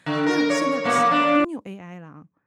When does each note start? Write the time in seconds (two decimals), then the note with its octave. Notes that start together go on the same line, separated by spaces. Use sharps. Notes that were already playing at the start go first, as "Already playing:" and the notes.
0.06 D3
0.26 A#4
0.50 C#5
0.84 B2 A#3 B3
0.98 A#3
1.11 D4